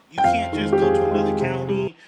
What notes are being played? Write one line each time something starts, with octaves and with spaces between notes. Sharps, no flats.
G5
F2 F5
D#3 G#3
G4
F2 G#4
D#3 G#3
C3
G3